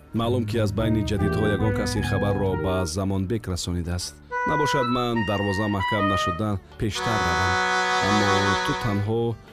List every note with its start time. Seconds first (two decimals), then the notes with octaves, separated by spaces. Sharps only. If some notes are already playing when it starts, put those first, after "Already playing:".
0.24 G#2
0.79 D1 C2 D#4
1.17 A#1 E2 E3 A3 B3 G4
1.59 B1 G#2 B2 B3
1.97 C2 G#2 C#3 B3 G#5
2.52 D#4 G4 A#4
4.31 B4
4.82 E6
5.16 A#5
5.80 B5
5.98 D#5
6.97 F#3 B3